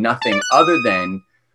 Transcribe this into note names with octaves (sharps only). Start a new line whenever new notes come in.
A5
D5
F#6
D#6